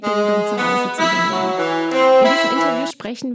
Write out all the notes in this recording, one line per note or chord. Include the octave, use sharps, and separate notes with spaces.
G#3
B3
E4
F#3
E3
C4
E4
E3